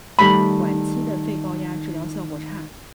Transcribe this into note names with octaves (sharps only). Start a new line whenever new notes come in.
D#3 G3 A3 B5